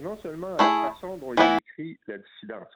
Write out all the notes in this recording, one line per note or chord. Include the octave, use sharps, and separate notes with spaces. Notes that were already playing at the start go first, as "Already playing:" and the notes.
A3 E4 G#4
E3 B3 E4